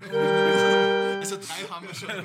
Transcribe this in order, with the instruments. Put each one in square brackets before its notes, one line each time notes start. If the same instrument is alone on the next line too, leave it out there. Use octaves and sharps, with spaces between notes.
[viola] G3 G5 [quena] A#4